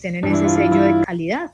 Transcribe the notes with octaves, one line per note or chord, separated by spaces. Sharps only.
G2 E3 D4
E4
F4
F4
E4